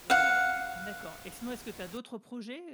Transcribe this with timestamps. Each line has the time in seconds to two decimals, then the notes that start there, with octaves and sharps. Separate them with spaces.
0.10 F5 F#5